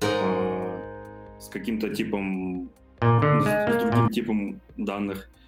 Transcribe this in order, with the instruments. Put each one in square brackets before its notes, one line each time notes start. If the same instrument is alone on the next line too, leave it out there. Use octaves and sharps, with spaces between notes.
[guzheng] G#2 A#4 D#5
[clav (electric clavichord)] A#2
D3
G#3
A#3
A#2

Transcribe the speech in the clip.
э, с каким-то типом, с другим типом данных,